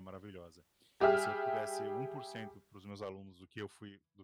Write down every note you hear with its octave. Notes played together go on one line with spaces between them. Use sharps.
G3 G4 G#4 E5 F6